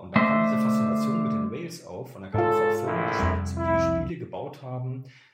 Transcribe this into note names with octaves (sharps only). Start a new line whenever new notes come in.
D3 A3 C5 D#5 E5
G#2 C#3 F4 A4
A#1 A3 E4
C2 F2
E4